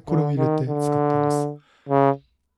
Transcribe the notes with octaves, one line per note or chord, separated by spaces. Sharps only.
D3
D#3
D3
C#3